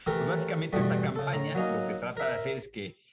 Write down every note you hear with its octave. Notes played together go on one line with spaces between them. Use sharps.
E3 A3 G4 A4 A#4
E2 G2 B2 G3 A3
C#3 A4
A2 A#5
F#3 A#3 C#4 D#4
A#4 E5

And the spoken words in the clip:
pues básicamente esta campaña lo que trata de hacer es que